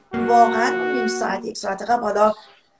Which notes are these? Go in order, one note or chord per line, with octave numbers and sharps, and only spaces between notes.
A#3 F#4